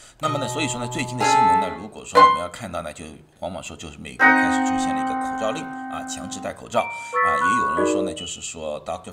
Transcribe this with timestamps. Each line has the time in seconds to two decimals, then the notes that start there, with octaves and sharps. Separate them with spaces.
0.23 B2 D#5
1.21 A3 C#4 G#4 A4 F5
2.15 B4 C6
4.19 C4 D#4 F#5
6.76 A#5 D7
7.13 B4 C#6 E6 A6 B6
7.41 B5 C#6 F#6
7.77 D#4 F#4 G#4 A#4 D5 D#5
8.16 F#7